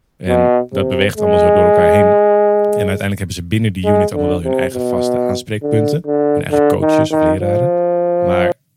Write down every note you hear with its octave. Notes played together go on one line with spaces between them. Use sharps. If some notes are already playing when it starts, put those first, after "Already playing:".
B2
C3
G#3
G#3
D3
C3
B2
D3
D3
D3
D#3
D#3
F3